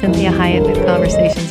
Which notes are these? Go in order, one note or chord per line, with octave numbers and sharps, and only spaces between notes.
F2 C3 E3 G#3
F#2 D3 G3 A#4
A4
B4
C#5
C5
F#2 D#3 G#3 C#5
D#5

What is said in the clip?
Cinthia Hiett with Conversations